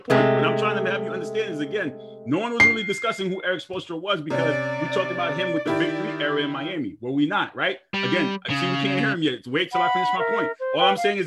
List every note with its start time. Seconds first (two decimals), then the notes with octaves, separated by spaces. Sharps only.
0.10 C3 G#3 A3
2.60 C7
4.30 C3 C#4 D5
5.66 D#3 E4 G4
7.94 G3
8.50 C#3
9.74 F#5 B5
10.19 A#4 E5
10.60 C5
10.79 B4 G5
10.96 F5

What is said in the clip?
point. What I'm trying to have you understand is again, no one was really discussing who Erik Spoelstra was because we talked about him with the Big Three area in Miami. Were we not? Right? Again, see we can't hear him yet. Wait till I finish my point. All I'm saying is